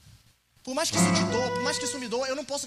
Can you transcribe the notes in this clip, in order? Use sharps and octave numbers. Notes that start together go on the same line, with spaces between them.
G#2 F3 F#3 C#4 E4
B4